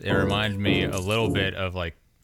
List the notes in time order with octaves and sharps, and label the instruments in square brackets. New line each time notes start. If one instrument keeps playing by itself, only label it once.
[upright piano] D2 C#3 F3 A3 D4 B4
D2 C#3 F3 A3 D4
D2 C#3 F3 A3 D4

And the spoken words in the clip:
It reminded me a little bit of like